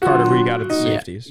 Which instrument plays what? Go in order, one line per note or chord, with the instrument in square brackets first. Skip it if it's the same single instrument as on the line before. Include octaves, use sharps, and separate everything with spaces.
[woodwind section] D#3 F#3 D4 F4 [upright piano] F#4
[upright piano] D#4